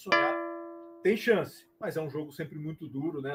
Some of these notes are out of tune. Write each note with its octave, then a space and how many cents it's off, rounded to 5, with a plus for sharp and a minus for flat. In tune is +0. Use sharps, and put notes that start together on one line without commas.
E4 +40 D5 +0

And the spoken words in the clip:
sonhar. Tem chance, mas é um jogo sempre muito duro, né?